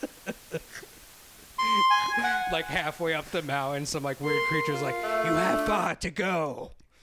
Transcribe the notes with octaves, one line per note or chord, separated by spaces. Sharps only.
C6
G#5
F#5
A#4 C6
F4
A3
D4